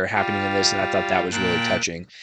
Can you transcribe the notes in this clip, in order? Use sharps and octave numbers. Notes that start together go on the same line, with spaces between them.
G3 F4
A#2 G5 A5 F#6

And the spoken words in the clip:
are happening in this. And I thought that was really touching.